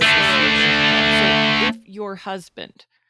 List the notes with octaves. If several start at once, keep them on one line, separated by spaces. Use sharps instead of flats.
A3 D4